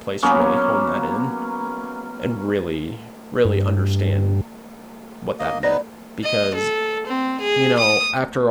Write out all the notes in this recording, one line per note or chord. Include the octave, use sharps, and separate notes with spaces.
F#3 A#3 B3 C#4
G2
A#3 D#5
B3 D#4 B4 D5 B5 A#6
D#5
A4
C4
G#4
D#6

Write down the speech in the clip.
place to really hone that in and really really understand what that meant. Because you know after